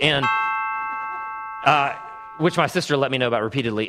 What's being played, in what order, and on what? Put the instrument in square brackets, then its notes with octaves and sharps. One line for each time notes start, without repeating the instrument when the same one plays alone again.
[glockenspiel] A5 C#6 E6 G6 C7 E7